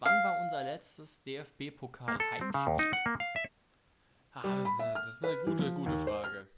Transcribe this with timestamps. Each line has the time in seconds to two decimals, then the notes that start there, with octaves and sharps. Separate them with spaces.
0.06 F5
2.08 A#3
2.20 A4
2.41 C4
2.54 C#3
2.67 D#2
2.79 D#4
2.93 F#5
3.06 A#3
3.20 F5
3.36 E5
4.44 G3
4.65 B5
4.79 E5
4.95 F6
5.24 B4
5.47 E3
5.59 F3
5.86 D#2
6.07 C5
6.24 F6